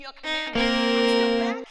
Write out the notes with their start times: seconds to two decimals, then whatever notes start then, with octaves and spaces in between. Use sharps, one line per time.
0.24 D#4
0.55 A#3 C4 A#4